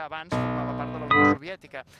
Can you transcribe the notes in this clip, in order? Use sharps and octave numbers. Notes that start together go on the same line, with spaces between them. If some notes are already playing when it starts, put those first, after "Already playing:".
B1
G2 D3 B5 D#6